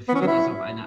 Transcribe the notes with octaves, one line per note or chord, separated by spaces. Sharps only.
B3
C#4
F#3
E4